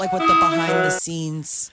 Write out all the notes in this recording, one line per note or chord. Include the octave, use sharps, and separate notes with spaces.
F#5
E4 D#6
E4 E5
F#3 B4